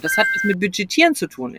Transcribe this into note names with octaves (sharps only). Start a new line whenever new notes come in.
G6
C7
G6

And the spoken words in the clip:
Das hat was mit Budgetieren zu tun.